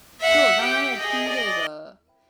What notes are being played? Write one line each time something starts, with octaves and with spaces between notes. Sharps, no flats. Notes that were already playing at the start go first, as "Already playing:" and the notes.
E5 F#5
G4 G5
G#4 D#5
D5 D#5